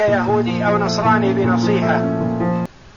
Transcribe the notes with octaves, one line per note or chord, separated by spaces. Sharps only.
A#2
A#2
F3
F3
A3
A#2
C#4
A#2
F3
A3
C#4
A#2
F3